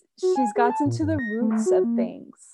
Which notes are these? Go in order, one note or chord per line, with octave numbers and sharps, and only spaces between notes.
F#4
G#5
G#4
A5
A#2
G2
A#6
A3
F#4
A#3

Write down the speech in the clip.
she's gotten to the roots of things.